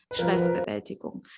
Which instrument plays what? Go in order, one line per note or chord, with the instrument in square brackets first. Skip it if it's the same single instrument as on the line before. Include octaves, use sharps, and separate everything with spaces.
[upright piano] B4
[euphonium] F3 [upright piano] A#4
[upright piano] B4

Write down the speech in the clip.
Stressbewältigung.